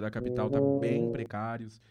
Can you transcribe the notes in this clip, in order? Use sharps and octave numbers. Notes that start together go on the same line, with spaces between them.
B2
C#3
A#2